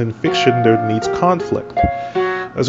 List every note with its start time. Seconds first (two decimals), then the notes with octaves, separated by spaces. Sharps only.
0.26 F3 F#4 A#4
0.64 D4
1.02 G4 A#4
1.40 G#4
1.77 C#5 F5
2.15 F#3 F#4